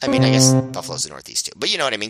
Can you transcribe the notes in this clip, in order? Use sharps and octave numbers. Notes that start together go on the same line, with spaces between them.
C#4
C4
C3